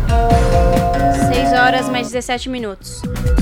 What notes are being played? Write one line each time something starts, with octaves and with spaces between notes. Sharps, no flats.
A#3
F3
F3
F3
C#3
C#3
C#3
C#3
G#3